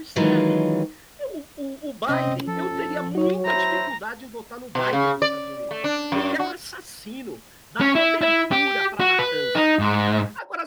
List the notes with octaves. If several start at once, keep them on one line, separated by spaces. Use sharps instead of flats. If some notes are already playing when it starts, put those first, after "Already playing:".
D#3 E3 F#3 G#3 C#4 F4
C3 C4 C#4 D#5
F3 A4
F#3 F#4 C#5
F#3 E4 C5 A#5
B2
C#3
D5
A3
D4
F#2
F#4
C#4
E4
E4
G4
F#4
B4
D#4
G#2